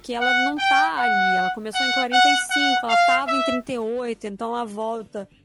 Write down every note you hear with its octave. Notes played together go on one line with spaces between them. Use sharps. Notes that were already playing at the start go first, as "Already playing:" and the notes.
F#5
G5
F#5
F#5
F#5
F#5
F5
E5